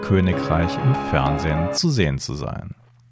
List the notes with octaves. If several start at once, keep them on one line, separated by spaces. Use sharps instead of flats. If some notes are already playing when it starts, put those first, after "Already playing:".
Already playing: C#3 G#3 B4
C#2 C#5
G#5
C#2
G#5
C#3 F5
D5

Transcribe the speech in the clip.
Königreich im Fernsehen zu sehen zu sein.